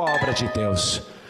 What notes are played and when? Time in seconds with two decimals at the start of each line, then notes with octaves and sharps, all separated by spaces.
0.07 A5
0.14 G#5
0.21 B5
0.28 D#5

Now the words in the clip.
a obra de Deus.